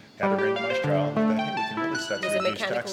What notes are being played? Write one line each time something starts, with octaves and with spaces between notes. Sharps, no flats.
G3
G4
F5
C5
D3
A3
G5
A5
E4
F#6
D#5
E6